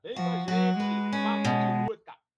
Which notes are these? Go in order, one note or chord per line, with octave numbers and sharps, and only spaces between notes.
F3 F#4
F#3 F#4
G#3 B4
C#4
B2